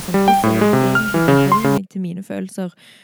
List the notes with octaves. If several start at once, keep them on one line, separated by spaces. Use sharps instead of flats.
G3
G5
A2
G#3
C3
F6
E3
C#3
C6
C#3